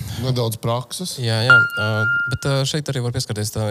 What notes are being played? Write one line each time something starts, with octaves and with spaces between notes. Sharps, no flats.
F6